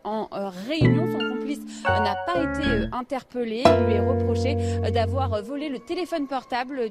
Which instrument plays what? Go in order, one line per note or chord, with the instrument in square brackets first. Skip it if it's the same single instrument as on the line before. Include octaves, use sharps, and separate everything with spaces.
[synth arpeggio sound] B2 E3 B5 [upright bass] A3 D4 [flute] A4
[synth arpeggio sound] F6
[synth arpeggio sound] F#2 G5 E6 [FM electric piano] C#5 F#5 F#6 [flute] A#5
[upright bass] D2 C#3 [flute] C#4 [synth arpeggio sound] C5
[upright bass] D#1 [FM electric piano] A2 G#6
[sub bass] F#2 [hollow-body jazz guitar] A#3 F4 B4 [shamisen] E5